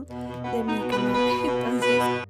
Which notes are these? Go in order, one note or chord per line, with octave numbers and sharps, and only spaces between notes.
B2
B2
B2 B3
B2
D#4
B2
B4
B2
B2 B4
B2
B2
B2
B2 B4
B2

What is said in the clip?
de mi canal. Entonces,